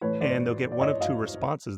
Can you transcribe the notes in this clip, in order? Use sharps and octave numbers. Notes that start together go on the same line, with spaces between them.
A2 E3 A3 B4 C#5
C5 D5
D5
C#5 D#5
D#5 F5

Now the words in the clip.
and they'll get one of two responses.